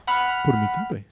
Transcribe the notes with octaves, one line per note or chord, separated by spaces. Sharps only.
F#5 B5 F6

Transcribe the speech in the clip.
Por mim, tudo bem.